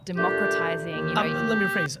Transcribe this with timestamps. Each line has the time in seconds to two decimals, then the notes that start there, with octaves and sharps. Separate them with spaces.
0.15 A#2 A3 D4 F4 G4
0.93 D#2 D#3 A#3 G4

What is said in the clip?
democratizing? You know, Um, let me rephrase.